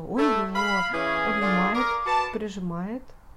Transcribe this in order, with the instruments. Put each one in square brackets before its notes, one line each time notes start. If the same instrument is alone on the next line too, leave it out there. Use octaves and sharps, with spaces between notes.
[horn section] A3 [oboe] E4
[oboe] F5 [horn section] B5
[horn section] E3 C#4 [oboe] G#4
[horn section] D3 D4 F4
[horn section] A#4 [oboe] D6
[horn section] F#4 B4 A5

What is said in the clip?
Он его обнимает, прижимает,